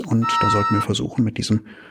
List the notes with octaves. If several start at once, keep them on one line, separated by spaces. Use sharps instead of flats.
A#5 E6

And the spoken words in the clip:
Und da sollten wir versuchen, mit diesem